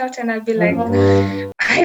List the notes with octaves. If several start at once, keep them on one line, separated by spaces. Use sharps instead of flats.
F3
F#2
A#3
G2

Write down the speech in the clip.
out? And I'll be like, I